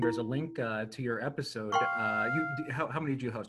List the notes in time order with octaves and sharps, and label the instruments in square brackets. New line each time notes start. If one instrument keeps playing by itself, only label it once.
[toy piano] E4
[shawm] F5 [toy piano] G5 C6 C#6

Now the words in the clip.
There's a link uh, to your episode. you how, how many did you host?